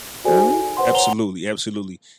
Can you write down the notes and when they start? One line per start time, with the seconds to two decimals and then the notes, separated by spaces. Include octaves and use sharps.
0.25 F#4 G#4 A4 C5 D5 G#5
0.37 D#4 G#5
0.50 G#5
0.77 B4 C5 F#5 C6
0.94 C#5 F#5 A#5 F7 G7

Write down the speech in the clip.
You know what I mean, Absolutely, absolutely.